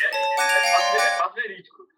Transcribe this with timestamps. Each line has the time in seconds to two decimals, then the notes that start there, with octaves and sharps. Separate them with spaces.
0.13 C#5 A5
0.37 F#5 D6 F#6 G#6 A#6 D#7
0.49 F#6 G#6 D7 F7
0.64 F5 G5 A#6 C#7
0.78 D5 C6
0.98 G5 D6 F#6 G#6 A#6 C#7